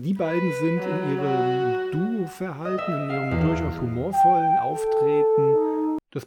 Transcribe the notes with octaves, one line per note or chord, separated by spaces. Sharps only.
B4
F#3
F#4
D#5
E5
F5
E2
G5
A4
D#4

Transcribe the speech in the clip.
die beiden sind in ihrem Duo-Verhalten, in ihrem durchaus humorvollen Auftreten das